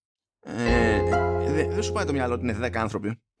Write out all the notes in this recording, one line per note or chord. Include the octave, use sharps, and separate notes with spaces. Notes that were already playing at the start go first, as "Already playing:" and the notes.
A1 F2 C4 G#4 C5 B6
E5 F5 B5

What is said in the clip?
ε, ε δεν σου πάει το μυαλό ότι είναι 10 άνθρωποι